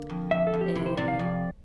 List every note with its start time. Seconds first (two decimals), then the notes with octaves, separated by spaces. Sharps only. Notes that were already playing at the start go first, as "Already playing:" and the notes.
Already playing: D3 A#3
0.10 F2
0.31 F2 E5
0.47 A4
0.53 F2
0.61 G4
0.75 C3 E4
0.86 C5
0.97 C3 D5
1.08 F5
1.19 F2 D5